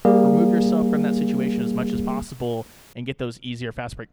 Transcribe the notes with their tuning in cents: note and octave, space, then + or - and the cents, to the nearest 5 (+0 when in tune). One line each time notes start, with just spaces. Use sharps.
G3 +5 A#3 +0 G#4 -25